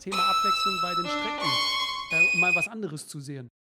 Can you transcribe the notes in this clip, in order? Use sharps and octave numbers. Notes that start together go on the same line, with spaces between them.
E6
D4
C6 C#6
D#7